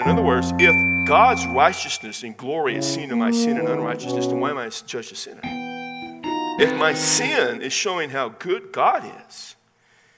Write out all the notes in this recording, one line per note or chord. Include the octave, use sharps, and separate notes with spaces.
F2 A5
D7
C#3 E4
A#3
D#3 E3 A3 B3
B2 C#4 F#4
E3 B3 G5
E4
D#4 F4 F#4 A#5
D#3 G3 C4 B4
G#4